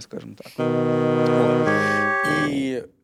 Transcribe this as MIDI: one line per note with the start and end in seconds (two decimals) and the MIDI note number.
0.59 1.62 47
0.59 2.06 51
1.66 2.08 44
1.66 2.45 67
1.66 2.45 73
2.24 2.62 28